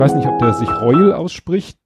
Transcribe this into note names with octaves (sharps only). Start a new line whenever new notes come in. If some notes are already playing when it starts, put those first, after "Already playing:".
Already playing: E3 G#3 C4
F#5
G#5
E6
E6
E6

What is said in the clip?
weiß nicht, ob der sich Reul ausspricht,